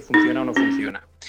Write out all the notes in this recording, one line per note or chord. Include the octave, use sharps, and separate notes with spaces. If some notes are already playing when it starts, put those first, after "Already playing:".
D#4
C#4